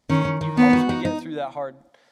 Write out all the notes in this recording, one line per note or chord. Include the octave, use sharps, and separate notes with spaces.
D#3 C#4
D#3
D#3
B3 D#4
F#4
D#4
D#4